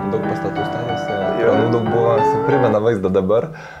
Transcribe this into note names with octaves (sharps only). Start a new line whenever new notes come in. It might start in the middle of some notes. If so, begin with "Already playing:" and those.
Already playing: G1 G2 G3
E3 G5
G1 F#5
G2 F#5
F#5
G3 E5
F#3 F#5
C#2 G5
C#3 A5
C#4 G5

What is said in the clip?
Daug ne? pastatų statėsi, kranų daug buvo, primena vaizdą dabar.